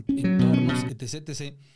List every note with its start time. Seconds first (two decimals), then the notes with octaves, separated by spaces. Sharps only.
0.09 C#4
0.24 F#3
0.39 B2
0.53 C#4
0.69 B2